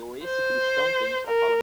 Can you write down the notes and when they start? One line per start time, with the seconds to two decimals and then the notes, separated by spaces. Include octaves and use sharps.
0.25 C5
1.27 A#4